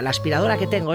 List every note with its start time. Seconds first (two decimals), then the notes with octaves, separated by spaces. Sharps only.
0.09 G#2 C#5
0.26 D#3
0.32 C5
0.43 A3
0.55 A4